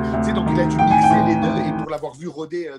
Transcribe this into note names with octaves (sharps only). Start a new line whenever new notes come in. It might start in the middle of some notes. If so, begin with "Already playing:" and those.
Already playing: D2 C3
D2
D#3
A2 G5
G#5
G5
A1
A1